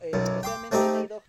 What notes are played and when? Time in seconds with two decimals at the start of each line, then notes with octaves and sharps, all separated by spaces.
0.13 B1 F#2
0.43 G5 C6 D6
0.71 A3 C4 D#4 G4